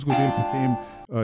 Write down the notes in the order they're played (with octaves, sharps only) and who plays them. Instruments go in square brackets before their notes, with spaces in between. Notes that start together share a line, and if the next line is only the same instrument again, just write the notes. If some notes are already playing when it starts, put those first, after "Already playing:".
[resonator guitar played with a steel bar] G#2 D4 F4 [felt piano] G5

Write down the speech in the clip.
zgodilo, potem uh,